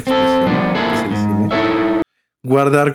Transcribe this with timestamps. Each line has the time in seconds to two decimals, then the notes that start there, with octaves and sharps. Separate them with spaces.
0.07 C4 A4
0.47 F3 G3 B3 D4
0.75 A#3 E4 F4 G#4 A4
1.11 G#2
1.51 D#4 E4 F#4 A4 C#5 E5